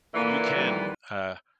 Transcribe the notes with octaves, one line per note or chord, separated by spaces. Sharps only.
A#2 D3 E3 A#3
F2 D#3 G3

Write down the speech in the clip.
you can uh,